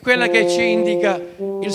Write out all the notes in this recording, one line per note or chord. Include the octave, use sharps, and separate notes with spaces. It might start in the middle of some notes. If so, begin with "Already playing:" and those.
F3
G3